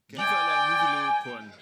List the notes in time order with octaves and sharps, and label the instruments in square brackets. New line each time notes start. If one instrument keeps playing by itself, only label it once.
[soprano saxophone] D5 [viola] G5 [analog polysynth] G#5